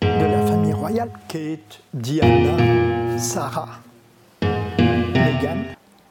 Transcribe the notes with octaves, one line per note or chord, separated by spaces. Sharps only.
G#2
A#2
A#2
G#2
A#2
C3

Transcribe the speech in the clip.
de la famille royale, Kate, Diana, Sarah, Meghan,